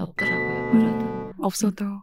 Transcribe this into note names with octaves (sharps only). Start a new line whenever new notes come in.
D2 B2 B6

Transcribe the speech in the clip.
없더라고요. 버려도. 음, 없어도.